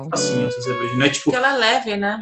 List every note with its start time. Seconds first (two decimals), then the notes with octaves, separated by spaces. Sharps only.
0.13 C#3 F#3 A3 D4 B4
0.64 C#5